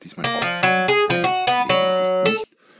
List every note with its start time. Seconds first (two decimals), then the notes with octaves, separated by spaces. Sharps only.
0.24 A#3
0.42 F3
0.63 F#3
0.88 G#4
1.10 F3
1.24 F#4
1.47 B3
1.69 F#3
2.25 A4